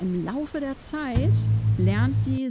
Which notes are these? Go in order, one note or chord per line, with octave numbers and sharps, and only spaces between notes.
A1 G#2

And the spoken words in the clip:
im Laufe der Zeit lernt sie